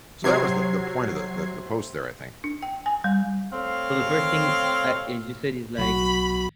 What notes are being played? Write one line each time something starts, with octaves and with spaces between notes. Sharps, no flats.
C3 F#3 G#6 C7
D4
G5
G#5
G3
A3 C4 C#5 F5
B1 F#4 B5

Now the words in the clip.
So that was the, the point of the, the, the post there, I think. So the first thing, as you said, is like,